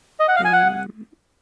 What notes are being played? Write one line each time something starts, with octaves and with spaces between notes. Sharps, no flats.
D#5
F#5
F5
G#5
F#5